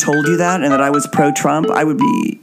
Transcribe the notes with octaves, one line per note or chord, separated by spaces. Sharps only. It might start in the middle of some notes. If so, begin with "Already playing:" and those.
A6
G6
A4 F#6
E6
E5 D#6
E6
G5
A4
B5